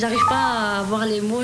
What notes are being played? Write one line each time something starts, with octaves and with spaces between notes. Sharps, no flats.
D6
D#6
A5
A#5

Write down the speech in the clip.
J'arrive pas à avoir les mots.